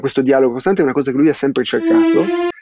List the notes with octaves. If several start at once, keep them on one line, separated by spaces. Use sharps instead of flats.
E4
F4